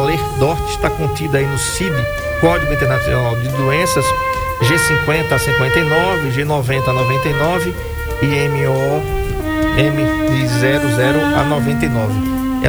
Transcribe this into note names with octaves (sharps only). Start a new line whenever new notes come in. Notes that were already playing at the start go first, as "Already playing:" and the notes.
Already playing: G#4
G#4
A#4
D5
C5
A#4
A#4
C5
A#4
A#4
G4
D#4
D#4
D4
D4
A#3
C4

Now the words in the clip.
lei DORT está contida aí no CID, Código Internacional de Doenças, G50 a 59, G90 a 99 e MO M de 00 a 99. É